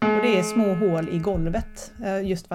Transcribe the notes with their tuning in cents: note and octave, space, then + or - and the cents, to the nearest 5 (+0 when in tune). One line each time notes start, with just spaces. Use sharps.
G#3 +45